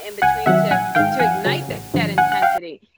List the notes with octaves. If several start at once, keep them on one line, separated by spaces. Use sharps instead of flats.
C#2 F#5 G#5
C3 D#3 F#3 E5 F#5
A#1 F#5 G#5
G#2 D#3 F5 G5
F2 F#5 G#5
C#3 F#3
A1
G2 D3 F3
A#1 F#5 G#5
F#5
F5 G5